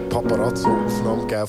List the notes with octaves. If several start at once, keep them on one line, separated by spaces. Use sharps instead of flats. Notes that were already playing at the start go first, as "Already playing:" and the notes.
Already playing: A#2 F#3 A#3 C#4 B4
A#2 F#3 A#3 C#4
A#2 G#3 B3 A#5
A#2 G#3 B3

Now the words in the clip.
Paparazzo-Aufnahme gegeben